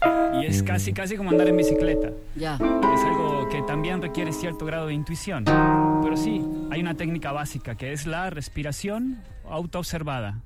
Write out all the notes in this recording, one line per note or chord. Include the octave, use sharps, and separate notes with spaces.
E4 D#5 F5
G2
D#4 A4 C#5 D5
A3 C4 D#4 E4 D6
G#3 G4 G5 B5 C6
D#4
D#3 F3 F#3 D#4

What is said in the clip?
y es casi, casi como andar en bicicleta. Ya. Es algo que también requiere cierto grado de intuición. Pero sí, hay una técnica básica que es la respiración autoobservada.